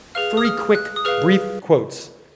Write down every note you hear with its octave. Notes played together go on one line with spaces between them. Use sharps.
G#4 B4 F5 F6
D#6
F6
F#6
D#6
G#4 B4 F5 F6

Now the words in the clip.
three quick, brief quotes